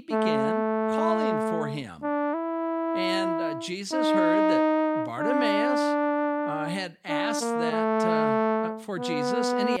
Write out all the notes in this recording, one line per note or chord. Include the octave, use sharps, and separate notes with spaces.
A3
D4
E4
D#4
D4
D4
A#3
A3
B3